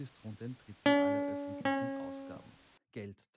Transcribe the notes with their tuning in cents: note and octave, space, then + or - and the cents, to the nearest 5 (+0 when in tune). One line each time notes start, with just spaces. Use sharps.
C#4 +45
C#4 -30